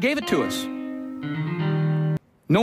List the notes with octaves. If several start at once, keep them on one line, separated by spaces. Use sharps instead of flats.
F4
C4 D#4
D3
D#3
F3
D#3 G3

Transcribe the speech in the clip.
gave it to us. No